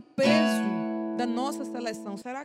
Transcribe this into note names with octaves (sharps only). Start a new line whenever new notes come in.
A3 E4 B4 C#5 F#5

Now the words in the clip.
peso da nossa seleção? Será